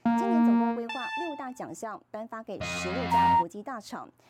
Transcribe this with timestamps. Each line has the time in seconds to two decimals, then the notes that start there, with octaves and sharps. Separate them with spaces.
0.05 A#3
0.89 A5
2.61 F2 D#5
3.11 A#5